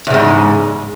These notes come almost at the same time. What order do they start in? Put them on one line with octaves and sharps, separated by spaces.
E2 C#3 G#2